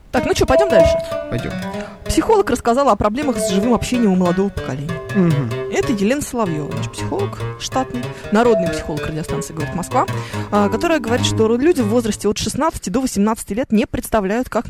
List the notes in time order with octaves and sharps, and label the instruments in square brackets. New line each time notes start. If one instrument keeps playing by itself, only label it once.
[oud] D#4
E4
E4
D#4
D4
F3
F#3
G3
G#3
G#3
A#3
A3
G#3
G3
F#3
F#3
D3
C3
C3
B2
C3
C#3
C3
A2
A#2
G#2
A2
A#2
C3
C3
C#3
D#3
E3
D#3
D3
C#3
C3
B2
B2
A#2
G#2
G2
G2
G#2
A2